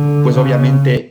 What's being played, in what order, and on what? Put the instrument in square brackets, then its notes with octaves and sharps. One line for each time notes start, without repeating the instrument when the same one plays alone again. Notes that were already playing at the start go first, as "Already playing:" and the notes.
Already playing: [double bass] D3
C#3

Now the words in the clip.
Pues obviamente